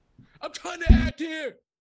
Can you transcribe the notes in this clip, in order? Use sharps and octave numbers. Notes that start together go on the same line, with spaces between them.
B3